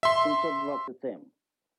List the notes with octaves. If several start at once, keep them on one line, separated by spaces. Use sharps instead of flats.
E5 C6